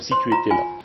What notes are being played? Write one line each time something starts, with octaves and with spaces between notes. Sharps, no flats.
C5 C6
F4 A#5
F4 G#5